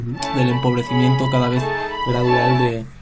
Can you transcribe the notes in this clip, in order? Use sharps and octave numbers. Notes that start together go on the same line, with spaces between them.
A3 C#4 E4 A5
B5
C#4 G#4 B5
B5
A3 D#4 G#4 A5
B5
A3 C#4 E4 A5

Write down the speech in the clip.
del empobrecimiento cada vez gradual de,